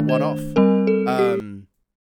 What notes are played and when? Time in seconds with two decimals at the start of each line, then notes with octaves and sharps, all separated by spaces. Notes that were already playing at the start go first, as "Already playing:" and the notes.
Already playing: D#3 A3 D4
0.09 C5
0.56 G3 C4 A#4
0.87 A4
1.19 G4